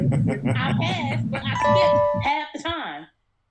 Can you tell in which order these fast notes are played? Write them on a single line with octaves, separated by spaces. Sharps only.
B5 A5 D5